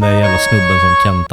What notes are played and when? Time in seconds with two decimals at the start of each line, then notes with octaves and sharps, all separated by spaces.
0.01 D#4
0.23 C#5 C#6